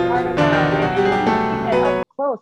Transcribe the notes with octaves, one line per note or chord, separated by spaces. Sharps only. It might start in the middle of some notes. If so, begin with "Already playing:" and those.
Already playing: B2 F3 F4
B2
E2 D3 D4
D#3 D#4
B2
G4
B2 F#3 F#4
G3 G4
F#3 G#4
G3 G4
F#3 A3 A4
C2
F#3 B3 B4
C#5